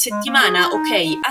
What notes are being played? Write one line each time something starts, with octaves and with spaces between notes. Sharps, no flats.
G#3
A#3
G#4
F4
D#4
D#4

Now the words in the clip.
settimana, ok, ha